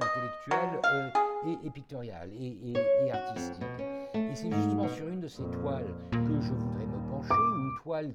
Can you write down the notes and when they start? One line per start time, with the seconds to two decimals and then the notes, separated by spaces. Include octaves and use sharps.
0.01 D#5
0.51 F#3
0.84 F5
1.15 G#4
2.75 C#5
3.14 F#4
3.36 F2
3.61 B2
3.79 C#4
4.14 A3
4.51 G#2
4.83 B2
5.34 F2 A#2
6.12 D#2 A#2 G3
7.30 D6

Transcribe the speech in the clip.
intellectuelle et, pictoriale et artistique. Et c'est justement sur une de ces toiles que je voudrais me pencher, une toile